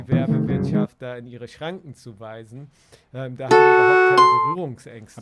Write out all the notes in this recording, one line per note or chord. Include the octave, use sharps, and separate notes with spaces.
A#2 D#3 E3 B3
C3 D#3 A3
G1 C2 F#2 C#3
D#3 E3 G#3
F#4 A4
C6